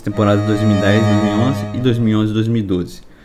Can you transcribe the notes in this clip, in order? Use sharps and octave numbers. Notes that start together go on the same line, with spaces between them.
G#2 D#5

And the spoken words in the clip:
temporadas 2010, 2011 e 2011, 2012.